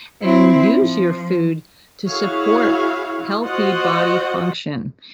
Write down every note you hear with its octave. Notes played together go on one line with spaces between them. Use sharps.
C4 E4
F3
E4 F#4 G#4 C#5 F5
F4 F#4 C5 D#5 F#5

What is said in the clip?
and use your food to support healthy body function.